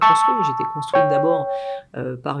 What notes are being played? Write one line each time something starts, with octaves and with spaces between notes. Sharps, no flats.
A5 C#6 E6
C#5 G5